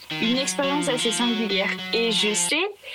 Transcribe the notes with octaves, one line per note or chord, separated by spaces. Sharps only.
D#3
F3
F#3
F#3
F3
D#3
F3
F#3
F#3
F#3
F3
F#3
F3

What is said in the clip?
une expérience assez singulière. Et je sais